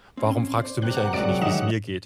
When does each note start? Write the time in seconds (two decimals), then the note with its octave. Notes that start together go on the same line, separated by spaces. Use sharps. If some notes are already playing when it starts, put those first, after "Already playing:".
0.17 C4 C#4
0.54 C5 D5
0.82 C3 G3 B3 C4 F#6
0.97 G4 A#4 F#5
1.13 C2 A#2 F#3 G#3 D5 D7
1.41 D#3 D4 G4 D#5 E5 F#5 E7